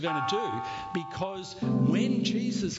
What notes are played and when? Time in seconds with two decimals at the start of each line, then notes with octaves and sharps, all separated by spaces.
0.06 G5 A5 C#6 D#6 F6
1.62 C3 G3 A3 B3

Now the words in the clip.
going to do because when Jesus